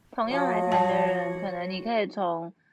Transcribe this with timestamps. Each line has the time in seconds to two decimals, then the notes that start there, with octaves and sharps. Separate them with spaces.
0.24 F3 F#4 C#5
0.72 A5